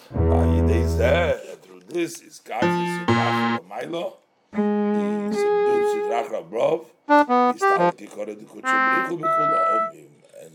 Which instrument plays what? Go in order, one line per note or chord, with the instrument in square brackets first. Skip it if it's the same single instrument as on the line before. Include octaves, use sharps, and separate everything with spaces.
[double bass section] E2
[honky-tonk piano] F3
A#2
[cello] G#3
G#4
[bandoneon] D4
B3
G4
F3
[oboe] C4
E5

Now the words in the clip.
And through this is kafya sitrach lamailo, the subdued sitrach above, and